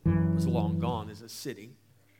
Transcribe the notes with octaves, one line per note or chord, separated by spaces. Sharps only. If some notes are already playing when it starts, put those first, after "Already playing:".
F#2 E3